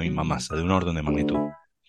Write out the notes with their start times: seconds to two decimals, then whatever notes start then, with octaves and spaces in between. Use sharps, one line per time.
0.06 B2 F#3
0.50 D#6 F6
1.07 D2 G4
1.34 E5 G#5 B5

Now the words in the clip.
misma masa, de un orden de magnitud.